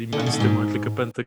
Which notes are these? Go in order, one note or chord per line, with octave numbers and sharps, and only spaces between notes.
D3
C#3
B2
D3
G#2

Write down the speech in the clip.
die minste moontlike punte